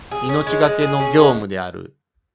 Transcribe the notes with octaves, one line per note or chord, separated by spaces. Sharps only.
G#4
C#4
G#3
G#3
G#4
C#4
G#3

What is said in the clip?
命がけの業務である